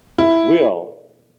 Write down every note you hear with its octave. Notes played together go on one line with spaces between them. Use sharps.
E4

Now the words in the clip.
will